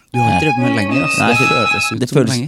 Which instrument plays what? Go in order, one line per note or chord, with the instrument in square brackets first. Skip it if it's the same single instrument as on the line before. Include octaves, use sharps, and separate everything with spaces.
[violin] G#5
C#4
D#5 E7
G#5 E6